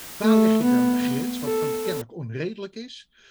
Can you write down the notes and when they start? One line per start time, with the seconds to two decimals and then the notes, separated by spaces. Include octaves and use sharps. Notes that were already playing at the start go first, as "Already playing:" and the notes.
0.22 A3
0.62 B3
1.44 A4